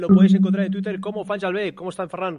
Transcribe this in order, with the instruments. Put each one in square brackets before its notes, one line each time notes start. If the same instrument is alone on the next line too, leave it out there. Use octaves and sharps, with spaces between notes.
[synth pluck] F#3 G3